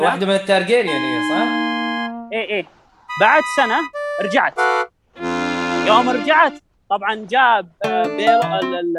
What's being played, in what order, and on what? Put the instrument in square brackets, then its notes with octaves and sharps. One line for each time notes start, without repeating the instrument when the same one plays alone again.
[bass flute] D#4 [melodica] G#5 C6
[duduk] A#3
[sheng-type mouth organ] B5 D#6
D5
F#4 A4 B4 F5 F#5 D6
[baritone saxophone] F2 [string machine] D4 F5 [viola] F4
[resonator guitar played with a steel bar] A3
D4
F5
E3
C4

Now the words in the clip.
واحدة من التارجيريان هي صح؟ إيه إيه. بعد سنة رجعت. يوم رجعت طبعا جاب آه، بيلو ال- ال-